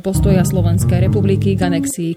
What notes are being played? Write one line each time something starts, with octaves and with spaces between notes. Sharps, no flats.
C2 F#2 D#3
D#1 D3 F#3 G#3
G#1
F1 A#2
G#2 D3
C#4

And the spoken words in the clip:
postoja Slovenskej republiky k anexii